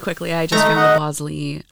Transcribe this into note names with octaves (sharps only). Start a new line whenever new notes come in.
A3 D#4 A#5
D#5 F#5